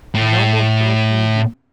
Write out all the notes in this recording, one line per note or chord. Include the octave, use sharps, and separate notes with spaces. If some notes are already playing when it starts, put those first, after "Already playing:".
A2